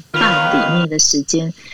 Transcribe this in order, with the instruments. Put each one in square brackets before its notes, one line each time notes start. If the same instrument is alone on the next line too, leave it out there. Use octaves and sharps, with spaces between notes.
[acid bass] D#3 [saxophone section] B3 F4 [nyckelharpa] B4 C#5 [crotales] F6 F7